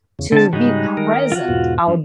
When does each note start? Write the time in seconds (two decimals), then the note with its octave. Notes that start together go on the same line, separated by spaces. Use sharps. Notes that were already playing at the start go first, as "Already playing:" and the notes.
0.19 E2 C#3
0.32 D3 C4 A5
0.53 G#2 C#3 G3 G#3 D#4 F#4
0.97 D#3 A#4
1.32 F4 F#4
1.48 E2 G#2 B2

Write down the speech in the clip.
to be present out mm.